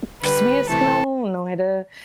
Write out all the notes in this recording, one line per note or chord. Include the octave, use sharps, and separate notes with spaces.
D3 G3 B4
C3 E3 A3 A4